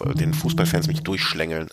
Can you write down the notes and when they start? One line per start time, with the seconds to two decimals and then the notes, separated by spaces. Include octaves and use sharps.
0.05 C#3
0.15 D#3
0.44 E3
0.72 D#3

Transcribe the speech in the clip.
den Fußballfans mich durchschlängeln.